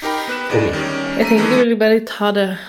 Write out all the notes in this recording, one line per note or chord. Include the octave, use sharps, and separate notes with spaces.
D#4 G4 A#4 G5 B5
B3 B4 F#6 E7
D2 G#4 D5 D#5 D7
D#3 G3 C#4 G4
A3 A#5 B6 D#7
D#3 E3 G#3 B3 E4 A4